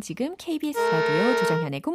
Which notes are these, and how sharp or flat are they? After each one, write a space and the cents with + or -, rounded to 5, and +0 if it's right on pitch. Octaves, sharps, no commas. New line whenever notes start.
A3 -20 A#4 +0